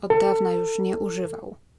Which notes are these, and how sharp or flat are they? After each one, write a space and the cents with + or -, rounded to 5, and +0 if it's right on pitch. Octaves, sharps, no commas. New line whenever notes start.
A4 +30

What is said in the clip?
od dawna już nie używał.